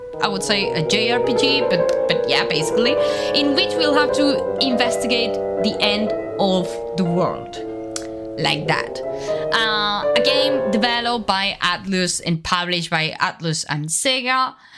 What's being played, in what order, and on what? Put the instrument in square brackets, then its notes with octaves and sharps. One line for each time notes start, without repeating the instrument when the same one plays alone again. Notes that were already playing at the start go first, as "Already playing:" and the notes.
Already playing: [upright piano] B4
[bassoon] D#3
C#3
[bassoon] B2 [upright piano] A#4
[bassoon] A#2
B2
[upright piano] A#4
G#4
A4
B4
[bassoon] A#2 [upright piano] C5
[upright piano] C#5
C5
[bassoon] A#2
[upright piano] B4
[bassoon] A2 [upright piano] A#4
[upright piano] B4
[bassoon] G#2 [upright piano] D5
[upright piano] D5
C#5
B4
B4
[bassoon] G2 [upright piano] C5
[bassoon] F#2
F#2
G2
[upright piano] F5
D#5
E5
[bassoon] G2 [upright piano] E5
[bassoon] F#2
[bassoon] G2 [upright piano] D#5
[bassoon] G#2
[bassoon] A2 [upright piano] E5
[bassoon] A2
A#2
[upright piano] F5
[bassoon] A2
G#2
B2
A#2
C3
[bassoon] C#3 [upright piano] E5
[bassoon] D#3 [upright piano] D#5
[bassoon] D#3
[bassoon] D3 [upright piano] D5
[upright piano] B4
C5
[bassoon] C#3 [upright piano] C#5
[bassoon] C3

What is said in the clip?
I would say a JRPG, but but yeah, basically, in which we'll have to investigate the end of the world, like that. Uh, a game developed by Atlus and published by Atlus and Sega,